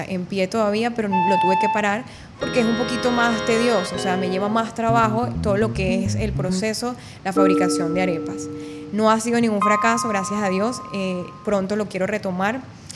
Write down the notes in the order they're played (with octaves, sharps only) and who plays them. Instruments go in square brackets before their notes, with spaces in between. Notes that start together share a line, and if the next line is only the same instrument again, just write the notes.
[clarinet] A5
[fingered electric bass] D2 E3 [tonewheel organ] G#4 F6 A#6 [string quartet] C5 D#5 C#6
[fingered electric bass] B2 [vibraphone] G#4 F#5
[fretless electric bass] C3
B2
A#2
E2
B2
A#2
D2
A#3
G#2
C2
C#3
F#3
[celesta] D4 A#4 E6
[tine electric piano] C6 D#6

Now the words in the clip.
pie todavía, pero lo tuve que parar porque es un poquito más tedioso, o sea, me lleva más trabajo todo lo que es el proceso, la fabricación de arepas. No ha sido ningún fracaso, gracias a Dios. pronto lo quiero retomar,